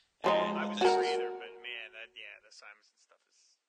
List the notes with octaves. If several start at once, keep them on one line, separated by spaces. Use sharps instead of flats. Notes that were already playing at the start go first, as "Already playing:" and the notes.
F3 G#3 D#4
F#4 A#4